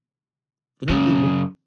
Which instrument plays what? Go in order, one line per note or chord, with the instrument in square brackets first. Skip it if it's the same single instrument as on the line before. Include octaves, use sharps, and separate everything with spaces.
[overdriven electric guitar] F#2 C#3 [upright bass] C#4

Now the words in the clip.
Pero un yugo